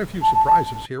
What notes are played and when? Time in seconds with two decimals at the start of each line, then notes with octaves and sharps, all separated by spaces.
0.21 A5
0.33 A5
0.45 A5